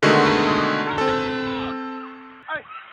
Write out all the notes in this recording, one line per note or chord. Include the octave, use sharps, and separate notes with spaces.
B2 D3 D#3 G#3 A3 F#4
C4 A4